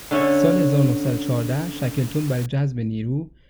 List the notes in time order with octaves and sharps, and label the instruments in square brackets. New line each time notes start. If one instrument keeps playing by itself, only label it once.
[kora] D3 C#4 E5